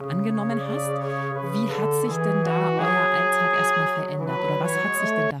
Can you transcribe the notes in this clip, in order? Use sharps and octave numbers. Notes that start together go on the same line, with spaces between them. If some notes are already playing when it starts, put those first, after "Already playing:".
Already playing: C#3
C#5
D5
C#5
C#3 B4
D3 A4
D3
E3 G#4
F#4
E3
F#3 G#4
E3
F#3 B4
E3 C#5
F#3
G#3
A3